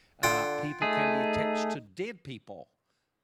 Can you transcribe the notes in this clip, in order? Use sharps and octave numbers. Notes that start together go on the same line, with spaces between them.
D3 F4 F#5 G5
A3 D#4 G#4